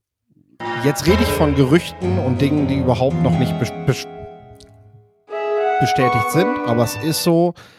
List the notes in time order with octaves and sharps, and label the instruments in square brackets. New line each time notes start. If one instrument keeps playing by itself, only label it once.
[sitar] A2
[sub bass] E2 [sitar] G3 G#3 C5
[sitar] D3
[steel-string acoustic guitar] E3
G2 C3 F#3 A#3 B3
F#3 C4 C#4 D#4 E4
F2 A2 D3 G3
F2 E3 F3 B3 F5
G#3 C#4 G#4 E5 F#5 G5
[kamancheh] G#4 E5
F#5
B3 C#6
D4 B4
A5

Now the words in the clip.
jetzt rede ich von Gerüchten und Dingen, die überhaupt noch nicht bes bes bestätigt sind. Aber es ist so,